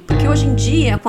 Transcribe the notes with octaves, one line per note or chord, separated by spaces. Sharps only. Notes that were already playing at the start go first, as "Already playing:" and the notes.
G#1 D#3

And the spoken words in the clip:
porque hoje em dia, com